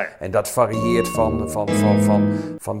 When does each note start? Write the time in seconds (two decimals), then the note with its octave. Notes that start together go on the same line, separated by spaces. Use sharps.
0.73 A#1 C#5
1.15 D#2 D#3
1.68 G#2 E3 A#3 D#4 B4